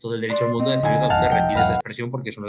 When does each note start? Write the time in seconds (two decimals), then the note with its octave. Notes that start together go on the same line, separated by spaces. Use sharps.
0.30 D5 C6
0.59 C4 D#5
0.83 B1 D3 G#5
1.10 G#1 F2 E3 F5 F#5 A5
1.32 E1 F3 G5
1.55 E2 G#2 F#3 B4 F5 F#5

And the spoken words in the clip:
todo el derecho al mundo de decir, oiga, usted retire esa expresión porque eso no